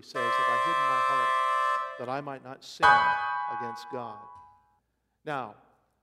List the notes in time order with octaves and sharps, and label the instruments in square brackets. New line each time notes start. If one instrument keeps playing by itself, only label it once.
[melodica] C5 D5 E5
[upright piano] G#5 B5 C#6 D#6 F#6 G6